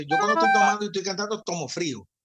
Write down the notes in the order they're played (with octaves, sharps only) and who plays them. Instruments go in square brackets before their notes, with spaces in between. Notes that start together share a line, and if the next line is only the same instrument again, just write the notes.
[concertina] G5
G#4
D5
E4
G5